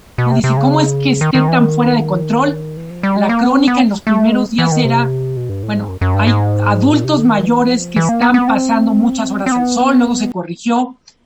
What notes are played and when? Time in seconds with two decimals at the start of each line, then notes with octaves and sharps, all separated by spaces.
0.18 B2
0.31 C3
0.44 C3
0.57 C#3
1.21 D#3
1.35 D#3
1.48 E3
1.60 D#3
2.77 E3
2.90 F3
3.03 G3
3.17 G#3
3.29 A#3
3.43 B3
3.55 C4
3.68 B3
4.07 A3
4.32 G#3
4.59 E3
4.72 D#3
4.85 C3
5.37 B2
5.49 G2
5.63 A2
5.76 G#2
5.88 F#2
6.01 F#2
6.14 G2
6.27 G#2
6.92 A#2
7.04 C3
7.18 D3
7.25 E3
7.31 D#3
7.44 E3
7.70 F3
7.96 E3
8.09 A#3
8.21 B3
8.34 B3
8.48 C4
9.46 C4
9.52 B3